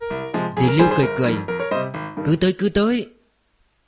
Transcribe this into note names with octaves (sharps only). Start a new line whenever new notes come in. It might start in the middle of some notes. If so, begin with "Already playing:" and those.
Already playing: A#4
C2
C3 F3 G#3
F2 G#4
A#4
D#3 G3 G#4 C5
G#4 C5
G1 A#4
F2 D#3 G3
F2 A#4
A#4 C#5
C3 G3 C5 D#5
G#1
G2 D#3 G3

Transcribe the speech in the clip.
Dì Lưu cười cười. Cứ tới cứ tới.